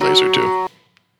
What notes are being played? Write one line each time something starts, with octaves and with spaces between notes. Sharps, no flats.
F#3